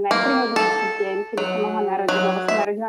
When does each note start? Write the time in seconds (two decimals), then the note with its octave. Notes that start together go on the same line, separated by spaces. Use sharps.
0.11 A#3
0.56 A4
1.38 F#3
2.09 F#3
2.48 E5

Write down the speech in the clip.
najpríhodnejší deň, kedy sa mohla narodiť, lebo sa narodila